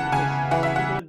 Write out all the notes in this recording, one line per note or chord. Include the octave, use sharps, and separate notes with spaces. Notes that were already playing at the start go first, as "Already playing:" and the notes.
Already playing: C#3 E3 F#5 A5
C#3 G#5
E3 F#5
E5
F#5